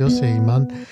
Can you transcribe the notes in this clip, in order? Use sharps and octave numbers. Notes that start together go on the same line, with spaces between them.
B3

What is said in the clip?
יוסי אימן,